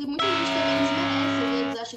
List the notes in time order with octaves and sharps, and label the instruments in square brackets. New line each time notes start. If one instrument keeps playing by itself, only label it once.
[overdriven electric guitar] C#4 E5